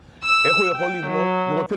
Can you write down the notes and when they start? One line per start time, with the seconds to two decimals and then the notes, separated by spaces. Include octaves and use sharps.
0.24 E6
0.76 G5
1.11 F#3